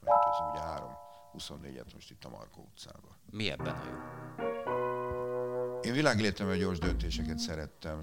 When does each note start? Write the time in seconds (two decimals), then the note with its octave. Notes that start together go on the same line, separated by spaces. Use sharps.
0.07 D5 F5 G#5 A5 B5 E6
3.59 D#2 B2
4.38 A#3 A#4 C#5
4.67 B2 B4 B5 C6
6.39 G#4
6.82 A1 F3
7.12 A#3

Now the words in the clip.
mentőzöm. Ugye három, 24-et most itt a Markó utcában. Mi ebben a jó? Én világéletemben gyors döntéseket szerettem,